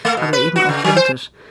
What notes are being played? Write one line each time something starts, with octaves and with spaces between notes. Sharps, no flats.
A3
B2
B4
F#4
C#3
F#3
C5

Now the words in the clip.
aber eben auch politisch,